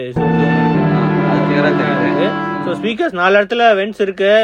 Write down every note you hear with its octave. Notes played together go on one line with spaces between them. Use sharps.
E3 A#3 D4 F4 A4 F#5 A5
A2 D#3 G3 E4